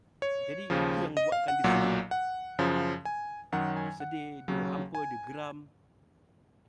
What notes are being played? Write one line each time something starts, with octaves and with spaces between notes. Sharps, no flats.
C#5
D#2 C#3 F3
D#5
F5
F#5
B1 A#2 F#3
F#5
F#2 C#3 F3
G#5
F#2 D#3 F#3 F#5
G#5
F#5
D#2 C#3 F#3
G#5